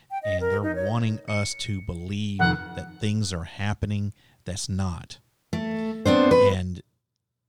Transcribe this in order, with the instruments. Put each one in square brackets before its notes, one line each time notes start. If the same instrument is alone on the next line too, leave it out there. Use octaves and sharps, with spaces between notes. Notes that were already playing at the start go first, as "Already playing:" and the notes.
[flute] G5
D#5
A#4
D#4
C#5
[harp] C#7
[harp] F1 F2 D#3 [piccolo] F#5
[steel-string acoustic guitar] A3
B3 C4 D4 C5
B4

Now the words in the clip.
And they're wanting us to believe that things are happening that's not. And